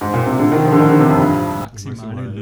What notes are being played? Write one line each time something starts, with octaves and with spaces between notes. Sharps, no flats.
G#2
A#2
C3
D3
D#3
F3
D3
D#3
D3
C3
F2
G2